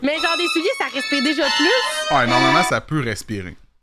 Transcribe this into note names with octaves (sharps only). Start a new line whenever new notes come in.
D#6 E6
C#6
E6 A6 C#7
A5 A#5 C6 E6 F#6 A6
D#5 G6
E4 F#4 D6 D#6 A6 C#7